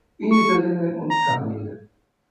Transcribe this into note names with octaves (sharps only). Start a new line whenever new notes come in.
C#6
A#5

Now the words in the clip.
Eselinnen und Kamele.